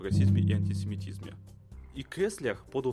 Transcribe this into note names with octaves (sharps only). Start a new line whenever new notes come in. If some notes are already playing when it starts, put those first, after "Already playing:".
G2 D3 E3